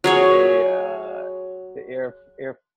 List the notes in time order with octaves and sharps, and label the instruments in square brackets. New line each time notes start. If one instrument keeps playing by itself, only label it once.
[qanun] F#3 G#4 C#5